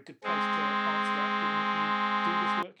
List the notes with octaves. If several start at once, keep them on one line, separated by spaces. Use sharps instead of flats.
G#3 C4